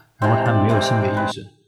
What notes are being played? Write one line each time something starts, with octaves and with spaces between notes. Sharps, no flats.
C3 E3 G#3 C4 C5
D5
C3 E3 G#3 C4
G#3 B4